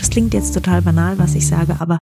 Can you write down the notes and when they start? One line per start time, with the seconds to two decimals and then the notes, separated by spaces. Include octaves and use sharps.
0.03 G1 C2
0.35 C#2 D4
0.72 F#2
1.19 D2 D3